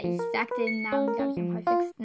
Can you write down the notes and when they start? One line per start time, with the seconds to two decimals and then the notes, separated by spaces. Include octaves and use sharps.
0.04 F3
0.19 A#4
0.51 B4
0.67 C#7
0.92 C#4
1.08 A#4
1.19 C#4
1.37 F3
1.67 F4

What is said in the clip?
ich sag den Namen, glaube ich, am häufigsten